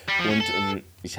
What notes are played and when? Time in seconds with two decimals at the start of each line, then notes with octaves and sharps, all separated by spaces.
0.08 G3
0.19 F3
0.30 C#4
0.40 A4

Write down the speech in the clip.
Und ähm, ich